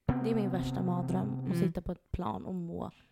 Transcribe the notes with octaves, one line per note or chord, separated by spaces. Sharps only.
C3 B3 C4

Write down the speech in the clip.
Det är min värsta mardröm, att Mm. sitta på ett plan och må